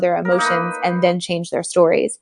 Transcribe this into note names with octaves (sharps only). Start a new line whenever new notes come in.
A#4
A#3
D#4
B4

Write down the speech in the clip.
their emotions and then change their stories.